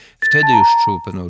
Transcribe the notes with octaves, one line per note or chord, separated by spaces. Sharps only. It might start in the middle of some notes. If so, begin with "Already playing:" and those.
A6
A6
A5
A#5